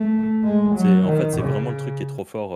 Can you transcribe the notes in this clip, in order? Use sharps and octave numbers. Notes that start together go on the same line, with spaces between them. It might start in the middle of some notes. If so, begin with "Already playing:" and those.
Already playing: A3
G#3
F#3
D#3
C#3